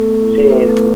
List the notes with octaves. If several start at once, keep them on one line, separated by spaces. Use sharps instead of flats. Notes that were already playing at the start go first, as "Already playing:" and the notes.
Already playing: A3 B3 A4
E4
B3 B4
A3 A4
E4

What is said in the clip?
se,